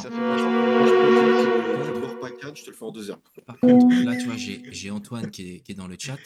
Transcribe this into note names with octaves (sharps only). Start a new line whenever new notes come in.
A#3 F#4 A#4 B4
B3